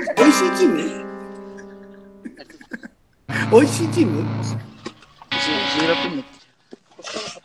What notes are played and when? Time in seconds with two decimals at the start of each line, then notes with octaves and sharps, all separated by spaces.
0.17 G3 G#3 C4 D5
3.29 A2 C#3
5.32 B3 C#4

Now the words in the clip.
おいしいチーム？おいしいチーム？じ16分目。